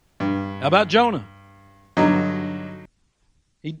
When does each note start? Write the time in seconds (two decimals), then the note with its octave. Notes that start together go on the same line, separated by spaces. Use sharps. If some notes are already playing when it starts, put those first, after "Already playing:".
0.20 G2
1.97 G2 D3 F#3 D#4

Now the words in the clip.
How about Jonah? He,